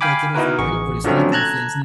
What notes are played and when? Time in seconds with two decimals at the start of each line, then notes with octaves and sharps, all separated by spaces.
0.01 F5 G5 G#5 B5 D6
0.35 B3 D#4 E4 F#4 A#4 B4
0.59 A1 G#4 C#6
1.04 D3 F3 F#3 A3 C4 C#4
1.32 A5 A#5 F#6 G#6